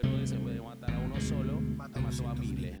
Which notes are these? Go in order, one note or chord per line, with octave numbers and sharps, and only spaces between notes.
D2 C3 G3 A3
G#1 A#2
D2 B2 D#3 G#3
C#2 B2